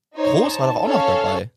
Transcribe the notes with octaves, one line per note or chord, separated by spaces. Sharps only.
D#4 C5 C#5
A5
C#4 A4 C#5 F5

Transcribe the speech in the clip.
Groß war doch auch noch dabei.